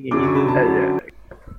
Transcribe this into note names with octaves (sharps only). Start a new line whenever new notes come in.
F#2 D3 F#3 D6
C#6
B5
A5
F#2 D3 F#3